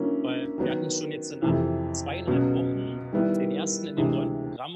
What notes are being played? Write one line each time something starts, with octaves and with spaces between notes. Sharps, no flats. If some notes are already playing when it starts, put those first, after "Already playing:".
Already playing: D3 F#3 A#3 C#4 E4
D#3 F#3 B3
F2 C3 E3
C#2 B2 F#3 B3
D#3 G3 B3 E4
D2 C3 E3 G#3